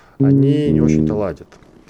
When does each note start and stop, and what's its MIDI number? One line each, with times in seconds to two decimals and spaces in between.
0.20 0.56 49
0.66 1.18 39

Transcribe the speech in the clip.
они не очень-то ладят.